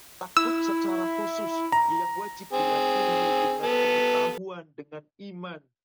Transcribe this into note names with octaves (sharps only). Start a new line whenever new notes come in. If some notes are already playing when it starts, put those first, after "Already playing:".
E4 E6
A#5
C4 G#4
B3 A4